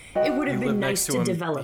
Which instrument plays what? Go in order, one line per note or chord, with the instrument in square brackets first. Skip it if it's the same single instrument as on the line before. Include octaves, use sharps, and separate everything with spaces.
[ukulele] F#4 B4 D#5 G5